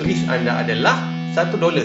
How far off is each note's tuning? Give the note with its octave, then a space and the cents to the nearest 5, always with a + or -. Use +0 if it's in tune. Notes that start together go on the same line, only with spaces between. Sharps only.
E3 +0 B3 +0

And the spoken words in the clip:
risk anda adalah 1 dolar